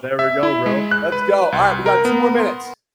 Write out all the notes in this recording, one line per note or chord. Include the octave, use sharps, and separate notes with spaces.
E5
E4
G#3
F#6
B4
C2
A#4
B3
C6